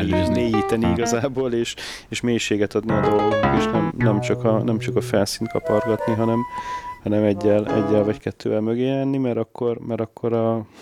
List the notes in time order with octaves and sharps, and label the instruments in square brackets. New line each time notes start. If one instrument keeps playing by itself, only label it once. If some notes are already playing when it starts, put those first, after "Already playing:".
[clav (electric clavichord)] D#4
G4
F2
A#3
[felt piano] F#1
G#4
G#4
C#5
C#2
A3
E3
[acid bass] B2
[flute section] F5
B4 E5
B4 C5 D5 A#5
B5
[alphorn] F3
[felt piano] C#3 G#4 [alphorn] E3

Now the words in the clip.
mélyíteni igazából, és, és mélységet adni a dolgoknak, és nem, nem, csak a, nem csak a felszínt kapargatni, hanem, hanem egyel, egyel vagy kettővel mögé jönni, mert akkor, mert akkor a,